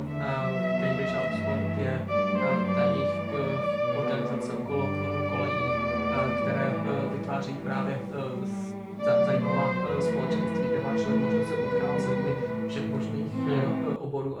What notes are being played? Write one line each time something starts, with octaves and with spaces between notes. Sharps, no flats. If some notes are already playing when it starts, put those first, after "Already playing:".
Already playing: E2 D3 A3
E5
E2 B2 F#3
G2 E3 A3
G2 F#3 A3 D5
C5
D5
G2 E3 A3 D5
B2 A3
G2 D3 G3 D5
E2 B2 A3
A2 E3 G3
A2 E3 G3
A2 G3
B2 F#3 A3 D5
C5
F#2 E3 A3 B4
A2 E3 A3
E2 C3 G3
A2 E3 A3
A2 E3 A3 C4